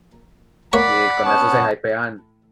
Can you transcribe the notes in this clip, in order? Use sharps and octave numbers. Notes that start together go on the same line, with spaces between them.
A#3 C#5 D5 F#5 B5 C#6
B3 C#4 A5